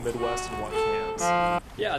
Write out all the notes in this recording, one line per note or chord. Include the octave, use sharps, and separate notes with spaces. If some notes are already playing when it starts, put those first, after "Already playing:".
F#4
A4
F3